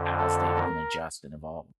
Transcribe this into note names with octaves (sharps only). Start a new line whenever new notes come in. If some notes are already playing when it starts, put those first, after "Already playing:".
Already playing: F2 D3
A4
A#4